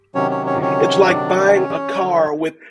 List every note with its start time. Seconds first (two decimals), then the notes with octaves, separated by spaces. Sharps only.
0.15 C3 D#3 F#3 C#4 C#5
0.31 C#4 C#5
0.46 C#4 C#5
0.62 C#4 C#5
1.09 D4 D5
1.55 C#4 C#5
2.03 D3 F#3